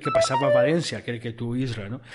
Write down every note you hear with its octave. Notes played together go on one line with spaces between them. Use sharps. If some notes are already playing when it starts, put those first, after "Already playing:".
E6
E5
E6
A#5
D5